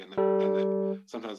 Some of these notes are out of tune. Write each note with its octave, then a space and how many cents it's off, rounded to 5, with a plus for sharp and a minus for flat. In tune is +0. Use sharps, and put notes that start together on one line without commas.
G3 -20 A4 +0